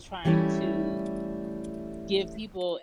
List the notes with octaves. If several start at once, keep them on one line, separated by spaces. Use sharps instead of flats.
E3 G3 A3 C#4 E4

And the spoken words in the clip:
trying to give people